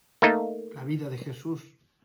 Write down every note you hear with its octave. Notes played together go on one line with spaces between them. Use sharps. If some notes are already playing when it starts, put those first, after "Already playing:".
A3 A#3 D#4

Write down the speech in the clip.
La vida de Jesús